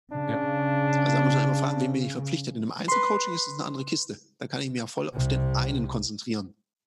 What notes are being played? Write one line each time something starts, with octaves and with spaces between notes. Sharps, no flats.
C#3 D4
B4 C6
C2 C3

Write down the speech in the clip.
Ja. Also da muss man immer fragen, wem bin ich verpflichtet. In einem Einzelcoaching ist es eine andere Kiste. Da kann ich mich ja voll auf den einen konzentrieren.